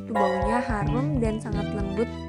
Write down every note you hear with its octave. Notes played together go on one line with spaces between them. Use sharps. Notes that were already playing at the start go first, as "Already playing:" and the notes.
C5 C#5 F5 G#5 B5 A#6
D3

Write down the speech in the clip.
itu baunya harum dan sangat lembut